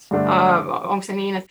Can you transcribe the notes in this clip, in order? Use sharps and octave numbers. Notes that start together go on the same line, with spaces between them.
G2 D3 A3 D4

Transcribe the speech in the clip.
äh, onko se niin, että